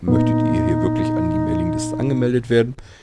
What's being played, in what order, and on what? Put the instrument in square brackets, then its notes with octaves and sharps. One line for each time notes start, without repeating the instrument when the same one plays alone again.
[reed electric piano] A#2 B3 [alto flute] D#4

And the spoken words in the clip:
Möchtet ihr hier wirklich an die Mailingliste angemeldet werden?